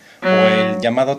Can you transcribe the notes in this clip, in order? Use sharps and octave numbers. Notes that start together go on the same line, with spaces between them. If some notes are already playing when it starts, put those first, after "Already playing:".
F#3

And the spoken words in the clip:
O el llamado